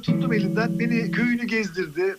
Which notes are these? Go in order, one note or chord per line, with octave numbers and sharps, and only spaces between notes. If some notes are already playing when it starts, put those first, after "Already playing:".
D#3 F3 G3 G#3 E4 C#5